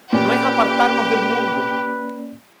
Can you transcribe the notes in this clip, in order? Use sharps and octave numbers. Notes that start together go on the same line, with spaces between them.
A#2 A#3 C#4 G4 B4 D5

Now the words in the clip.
no es apartarnos del mundo,